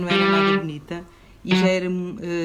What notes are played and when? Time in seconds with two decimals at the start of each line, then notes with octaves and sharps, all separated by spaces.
0.11 G3
1.52 F#3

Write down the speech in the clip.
não era nada bonita e já era uh,